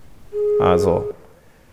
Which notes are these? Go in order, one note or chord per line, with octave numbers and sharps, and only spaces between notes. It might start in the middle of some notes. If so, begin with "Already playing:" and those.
G#4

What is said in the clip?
also